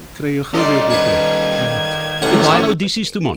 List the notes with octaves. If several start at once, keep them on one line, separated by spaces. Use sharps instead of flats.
A#2 G3 C#4 A4 D5 D#5 C6
D#3 D4 B4 G#6
A1 F#2 C3 C#4 D4 F#5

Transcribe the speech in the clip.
kry jou gou weer op jou plek. Kom ons Baie- gaan audisies toe man.